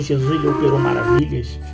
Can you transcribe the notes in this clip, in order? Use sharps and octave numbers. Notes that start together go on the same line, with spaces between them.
G4
D#4
F4
F4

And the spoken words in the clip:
Jesus lhe operou maravilhas,